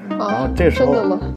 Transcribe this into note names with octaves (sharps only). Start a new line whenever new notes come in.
D#4
G5
C2
D#2
C5
A#4
D4
C2